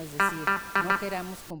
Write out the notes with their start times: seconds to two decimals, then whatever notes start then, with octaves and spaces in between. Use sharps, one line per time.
0.20 G3
0.47 G3
0.76 G3
0.90 G3